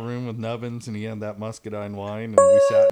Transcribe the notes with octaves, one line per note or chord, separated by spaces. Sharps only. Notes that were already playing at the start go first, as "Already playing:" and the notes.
C#5